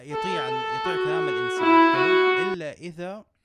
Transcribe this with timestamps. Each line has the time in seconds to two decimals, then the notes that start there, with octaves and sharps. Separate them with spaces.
0.12 A4
0.49 A4
0.85 F#4
1.59 E4
1.96 F#4